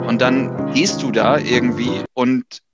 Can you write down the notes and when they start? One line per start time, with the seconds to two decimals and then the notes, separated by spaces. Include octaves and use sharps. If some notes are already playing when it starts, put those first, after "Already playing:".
Already playing: C3 F3 G#3 B3
0.22 C3 F3 G#3 B3
0.55 D#3 G#3 C#4 F4
0.88 D#3 G#3 C#4 F4
1.20 G2 D3 F3 A3
1.52 G2 D3 F3 A3
1.85 A2 F#3 B3 D4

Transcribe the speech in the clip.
Und dann gehst du da irgendwie und